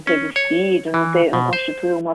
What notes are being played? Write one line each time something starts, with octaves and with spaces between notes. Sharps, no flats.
C#4
C#5
E3
B2
C5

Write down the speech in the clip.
teve filho, não, te, não constituiu uma